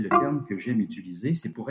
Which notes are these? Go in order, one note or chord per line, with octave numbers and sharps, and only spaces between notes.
E4 F4 D6